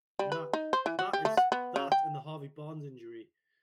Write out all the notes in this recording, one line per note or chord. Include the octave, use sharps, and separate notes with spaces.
G3
B4
D#4
C5
E3
F#4
G4
A3
F#5
B3
C#3
G5